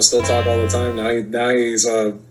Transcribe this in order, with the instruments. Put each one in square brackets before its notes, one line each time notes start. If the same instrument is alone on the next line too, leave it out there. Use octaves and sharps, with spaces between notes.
[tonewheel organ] F#2 [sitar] C4 E4